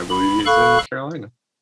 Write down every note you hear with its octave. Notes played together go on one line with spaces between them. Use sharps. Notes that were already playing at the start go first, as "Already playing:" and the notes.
B5
A4 F5 B5 C#6 F#6